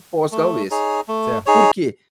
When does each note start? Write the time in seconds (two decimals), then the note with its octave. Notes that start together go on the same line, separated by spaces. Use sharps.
0.32 A3
0.70 D#4 G#4 C#5
1.08 A3
1.46 D#4 G#4 C#5